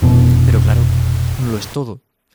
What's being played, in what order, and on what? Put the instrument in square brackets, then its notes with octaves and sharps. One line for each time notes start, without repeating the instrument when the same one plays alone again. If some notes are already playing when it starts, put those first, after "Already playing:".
[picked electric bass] F1 B2